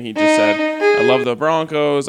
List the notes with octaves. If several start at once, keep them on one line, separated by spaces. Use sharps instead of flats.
D#4
G#4